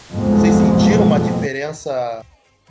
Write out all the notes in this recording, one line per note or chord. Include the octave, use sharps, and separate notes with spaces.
F#1 C2 F2 G#2 B2 G#3